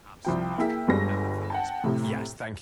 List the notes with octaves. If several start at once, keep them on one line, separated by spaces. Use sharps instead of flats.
C2 F3 G5
A#3 E4 G#4 G5 E6 B6
G1 D3 G3 G#3 B4 A#6
F#5 G5 A5
A2 C3